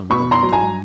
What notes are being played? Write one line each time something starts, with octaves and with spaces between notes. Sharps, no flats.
B2 B5 C#6
A#5 C6
F#3
G#5 A#5